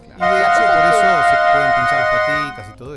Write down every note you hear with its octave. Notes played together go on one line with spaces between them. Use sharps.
D#5 F5 F#5 C6